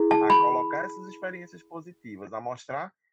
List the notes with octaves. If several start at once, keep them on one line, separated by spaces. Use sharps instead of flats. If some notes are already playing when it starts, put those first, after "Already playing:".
Already playing: E4 G#4
A5
B5